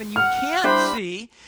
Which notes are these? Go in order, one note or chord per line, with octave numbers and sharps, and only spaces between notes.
F#5 F6
G3 D4 E4 G4 C5 E5 B5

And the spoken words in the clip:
and you can't see